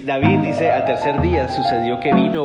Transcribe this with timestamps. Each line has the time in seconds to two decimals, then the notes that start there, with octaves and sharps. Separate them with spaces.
0.22 G#2 D#3 G#3 B3 D#4 F5
0.34 D#5
0.46 D5
0.58 D#5
0.65 F5
0.70 E5
0.86 G#5
1.01 A5
1.18 E2 C#3 F3 A#3
1.33 G#5
1.49 G5
1.65 F5
2.07 F5
2.12 F#3 A3 D4 F#4 B4 E5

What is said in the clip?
David dice, al tercer día sucedió que vino